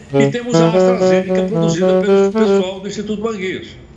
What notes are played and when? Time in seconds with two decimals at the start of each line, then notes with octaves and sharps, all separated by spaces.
0.13 C#3
0.53 E3
0.73 F#3
1.00 F#3
1.27 F#3
1.53 E3
1.81 F#3
2.07 G3
2.34 A3
2.46 G3